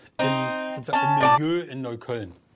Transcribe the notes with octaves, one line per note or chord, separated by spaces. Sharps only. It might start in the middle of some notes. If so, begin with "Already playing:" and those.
C4 D#4
C#4 A5
A2 D5 A5